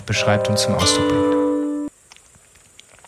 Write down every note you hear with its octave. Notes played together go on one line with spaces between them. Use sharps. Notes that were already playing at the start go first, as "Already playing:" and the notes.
G3 C5 D#5
D4 A4 B4 D5 C6